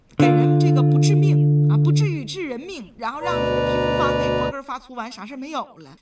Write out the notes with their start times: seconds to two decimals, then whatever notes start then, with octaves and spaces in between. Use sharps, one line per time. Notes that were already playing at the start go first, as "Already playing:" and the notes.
0.20 D3 F4
3.22 D2 B2 B4 D5 A#5